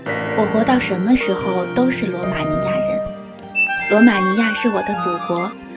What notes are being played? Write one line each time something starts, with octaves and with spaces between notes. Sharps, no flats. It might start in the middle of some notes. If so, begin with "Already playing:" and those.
A1 D4 A#4 D5 B6
A#4 C#6 D#6 G7
C3 F3 D7
C#2 D#5 E5 C6
E7
G5
C7
G6
C#6
F#6
A5
G#5
D#6
D6
C7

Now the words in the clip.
我活到什么时候都是罗马尼亚人。罗马尼亚是我的祖国，